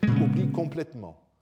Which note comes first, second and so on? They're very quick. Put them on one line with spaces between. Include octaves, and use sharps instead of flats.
G#3 A#2 C#3 B3